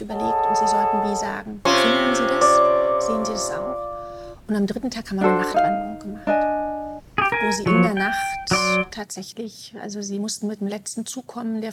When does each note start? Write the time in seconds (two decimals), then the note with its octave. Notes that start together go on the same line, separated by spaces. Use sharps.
0.11 G#4 A4 C#5 D#5 F#5 A5
1.65 C3 C#4 F4
2.41 D5
5.21 D4 F#4 A4 C5
5.54 D#4 F5
6.27 D4 D#5 G#5
7.18 G4 G#4
7.32 A#4 G#5
7.66 F3 F#3 C#5
7.97 G5
8.51 F#3 D5 C6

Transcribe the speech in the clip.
überlegt und sie sollten wie sagen, finden Sie das? Sehen Sie das auch? Und am dritten Tag haben wir eine Nachtwanderung gemacht wo sie in der Nacht tatsächlich, also sie mussten mit dem letzten Zug kommen, der